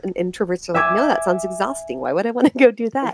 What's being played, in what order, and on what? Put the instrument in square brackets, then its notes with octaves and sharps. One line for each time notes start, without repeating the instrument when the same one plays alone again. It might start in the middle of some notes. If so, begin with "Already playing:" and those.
[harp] E5 G#5 D6 G#6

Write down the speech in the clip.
And introverts are like, no, that sounds exhausting. Why would I want to go do that?